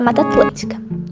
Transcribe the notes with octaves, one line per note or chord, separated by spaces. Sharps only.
G#2 G#3 C#4 G#4 C#5